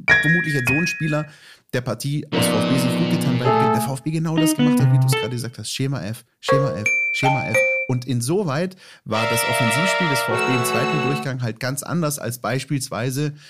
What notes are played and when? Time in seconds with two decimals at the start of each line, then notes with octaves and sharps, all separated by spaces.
0.08 G#6 A#6 D7
0.67 D#7
2.33 A#2 F3 A#3 B3 D#4 D5
3.45 A3 G#4 A4
4.38 D#4
4.59 B3
4.79 C3
5.13 A4
6.48 A#4 C5 C#6
6.86 D7
7.23 D#5 G5 A5
7.54 C5 D7
9.12 A#4 D5 E5 F5
10.31 E3 F#3 A3 F#4 F#5 E6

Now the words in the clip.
vermutlich hat so ein Spieler der Partie aus VfB sich gut getan, weil der VfB genau das gemacht hat, wie du es gerade gesagt hast. Schema F, Schema F, Schema F. Und insoweit war das Offensivspiel des VfB im zweiten Durchgang halt ganz anders als beispielsweise